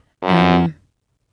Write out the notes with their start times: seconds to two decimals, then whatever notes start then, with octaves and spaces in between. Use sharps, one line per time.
0.22 F#2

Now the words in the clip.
det. Ehm,